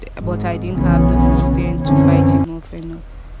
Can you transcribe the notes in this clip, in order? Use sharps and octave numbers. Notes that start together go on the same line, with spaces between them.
G#1 G#2
B1 C#3 E3 B3 C#4
F#2 D3 E3 C4 C#4